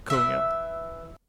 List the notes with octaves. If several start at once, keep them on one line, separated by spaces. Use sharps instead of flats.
E3 E5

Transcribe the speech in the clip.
kungen.